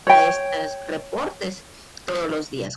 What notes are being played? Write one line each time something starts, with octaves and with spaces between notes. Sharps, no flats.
C#5 G5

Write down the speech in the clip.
a estos reportes todos los días,